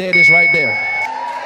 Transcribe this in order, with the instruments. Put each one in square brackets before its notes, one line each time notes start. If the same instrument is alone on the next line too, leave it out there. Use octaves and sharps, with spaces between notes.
[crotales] C#7